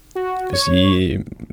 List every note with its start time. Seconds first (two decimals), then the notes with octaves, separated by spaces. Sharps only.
0.15 F#4
0.53 C#5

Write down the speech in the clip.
Jeg vil sige, øh,